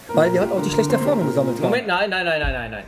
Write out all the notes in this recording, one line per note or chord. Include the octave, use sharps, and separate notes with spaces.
A#2 A#4
A#4
F4
G4
D3 A#4
A#4
D3
C4 C5
A#3 G4
A#2 A#4
A#2